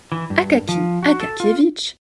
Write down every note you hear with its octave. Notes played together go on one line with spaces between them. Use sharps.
E3
G2
F3
F#4
A4
F4